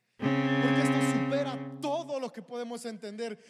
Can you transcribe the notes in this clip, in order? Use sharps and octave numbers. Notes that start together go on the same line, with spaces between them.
C#3 C4